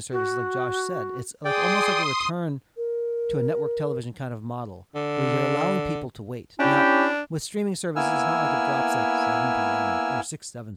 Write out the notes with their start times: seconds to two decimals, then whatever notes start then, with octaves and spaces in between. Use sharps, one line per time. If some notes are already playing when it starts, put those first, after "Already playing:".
0.12 F#4
1.45 G#4 D5 G5 C6 D#6
2.77 A#4
4.95 D3
6.59 C#4 D4 E4 G4
7.96 A#3 B3 E4 G#5 E6 F6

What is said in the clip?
services, like Josh said, it's like almost like a return to a network television kind of model where you're allowing people to wait. Now, with streaming services, it's not like it drops like 7 p.m. or 6, 7